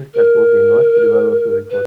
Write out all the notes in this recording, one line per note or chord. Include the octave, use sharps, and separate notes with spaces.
A#4
B4